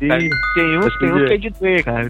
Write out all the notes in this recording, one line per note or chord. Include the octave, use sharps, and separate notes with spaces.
C7
F#6
D#6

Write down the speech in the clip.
cara. Tem uns, tem uns que é de doer, cara.